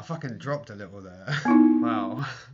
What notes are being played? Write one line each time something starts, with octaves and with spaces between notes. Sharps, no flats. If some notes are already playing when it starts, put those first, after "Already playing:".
B3 D#4 E4